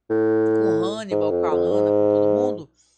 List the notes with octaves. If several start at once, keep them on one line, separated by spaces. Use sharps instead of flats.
A2
G#2
F2
F2
G#2